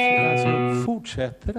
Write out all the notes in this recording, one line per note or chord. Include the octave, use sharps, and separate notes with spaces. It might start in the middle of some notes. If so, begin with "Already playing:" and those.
Already playing: B3
B2
B2